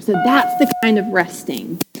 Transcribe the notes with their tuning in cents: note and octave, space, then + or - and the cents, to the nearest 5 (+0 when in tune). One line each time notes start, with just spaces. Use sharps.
F#5 -40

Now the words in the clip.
So that's the kind of resting